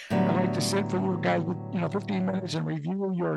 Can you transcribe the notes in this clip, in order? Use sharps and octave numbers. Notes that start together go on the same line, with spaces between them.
A2 D3 F#3 G3 B3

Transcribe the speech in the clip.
I'd like to sit for you guys with, you know, 15 minutes and review your